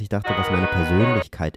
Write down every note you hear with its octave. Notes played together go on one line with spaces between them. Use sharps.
D#3 G#3 B3 F#4
G#4
A#4
B4
D#3 G#3 B3
D#3 G#3 B3 C#5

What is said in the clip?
ich dachte, was meine Persönlichkeit